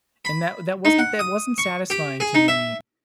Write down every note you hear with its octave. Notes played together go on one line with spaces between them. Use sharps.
B5
D#4
F#5
D#6
C#6
G4
G#4
D#4
E5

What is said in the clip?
and that that wasn't that wasn't satisfying to me.